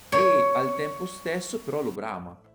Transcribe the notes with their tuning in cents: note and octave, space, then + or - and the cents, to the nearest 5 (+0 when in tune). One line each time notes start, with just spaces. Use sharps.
C#5 +10